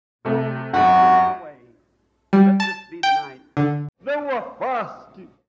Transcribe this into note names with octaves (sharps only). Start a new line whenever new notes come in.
C3 A3
G#1 F#2 F#4
G3
A5
G5
D3